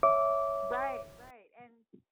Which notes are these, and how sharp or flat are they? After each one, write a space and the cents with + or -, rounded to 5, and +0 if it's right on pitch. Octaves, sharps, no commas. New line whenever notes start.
C#5 +0 E5 +0 D6 -15